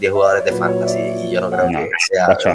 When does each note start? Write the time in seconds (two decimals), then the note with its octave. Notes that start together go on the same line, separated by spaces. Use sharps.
0.15 E5
0.27 D5
0.39 C#5
0.50 A#2 F#3 B4
0.68 C#5
0.82 E5
0.87 D5
1.52 F#5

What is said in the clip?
10 jugadores de fantasy, y yo no creo que sea...